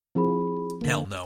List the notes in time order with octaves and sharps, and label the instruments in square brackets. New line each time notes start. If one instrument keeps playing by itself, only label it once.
[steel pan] F3 C4 [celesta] E4 G#4 B5
[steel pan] D3 A#3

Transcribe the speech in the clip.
Hell no.